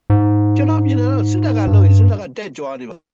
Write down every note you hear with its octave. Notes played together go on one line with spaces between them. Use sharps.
G#2
G2